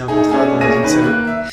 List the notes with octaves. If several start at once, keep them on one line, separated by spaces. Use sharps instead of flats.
A3 D#4 G#4
A3 C#4 D4 G#4
A#3 G#4 C#5 A#6 D#7
D#3 B4
A#3 F#6
E5